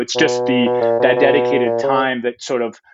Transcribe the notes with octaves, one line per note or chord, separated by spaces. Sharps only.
B2
B2
A#2
B2
B2
A#2
C#3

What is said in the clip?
It's just the, that dedicated time that sort of